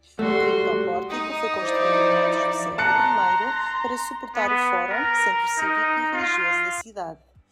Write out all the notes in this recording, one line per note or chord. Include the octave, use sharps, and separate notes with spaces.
G3 A3 F#4 C6
D#4 D#6
F3 E4 C5 D5
A5 A#5 C6 F#6 C#7
B3
A#4
D#4
F4